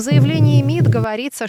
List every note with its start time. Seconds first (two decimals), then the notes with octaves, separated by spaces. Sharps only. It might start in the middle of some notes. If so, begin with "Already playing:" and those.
0.11 B2
0.34 A2
0.46 B2
0.80 A2